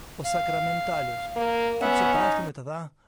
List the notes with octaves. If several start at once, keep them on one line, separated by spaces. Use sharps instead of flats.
F5
A#3
B3 C#4 E5 F#5
D#4